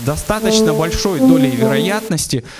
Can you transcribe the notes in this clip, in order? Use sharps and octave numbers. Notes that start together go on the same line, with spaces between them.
A3
C4
A3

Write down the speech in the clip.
достаточно большой долей вероятности,